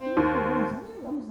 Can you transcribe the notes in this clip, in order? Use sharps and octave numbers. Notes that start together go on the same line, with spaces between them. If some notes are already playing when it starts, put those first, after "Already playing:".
Already playing: C4
D#2 D#3